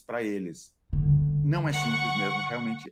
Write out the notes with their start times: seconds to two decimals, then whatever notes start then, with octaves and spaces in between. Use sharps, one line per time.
0.93 D3 G3
1.73 F#5 C#6